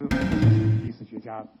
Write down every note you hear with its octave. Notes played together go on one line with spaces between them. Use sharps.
C4
G3
D#4
A2